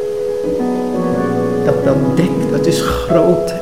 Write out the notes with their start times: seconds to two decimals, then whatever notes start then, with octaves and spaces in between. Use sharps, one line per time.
0.44 F#3 D4 D#4
0.94 F3 A#3 F#4 C#5 D5
1.12 A#2 G3 C#4 D5 F#5
1.90 D3 F#3 C4 E4 G#4
2.33 G#3 A#3 B3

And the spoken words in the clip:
Dat, dat dek, dat is groot.